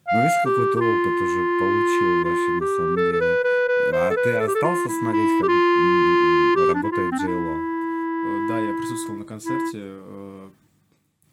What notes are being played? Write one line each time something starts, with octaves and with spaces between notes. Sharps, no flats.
F5
G4
G4
F4
F4
G4
A4
A4
B4
B4
B4
C5
A4
B4
A4
G4
A4
F4
E4
E4
G4
F4
G4
D4
E4
F4
C4
D4
E4
E4